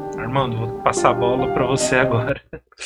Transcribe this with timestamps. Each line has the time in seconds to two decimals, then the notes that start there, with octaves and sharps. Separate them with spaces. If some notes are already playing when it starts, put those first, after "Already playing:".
Already playing: D#3 D4 G4
0.14 G3
0.34 G3
0.55 G3
0.76 G3
0.97 D4 F4
1.18 G3 G4
1.39 D#3 F5
1.59 D4 D#5
1.80 C3 D#5
2.01 G3 D#5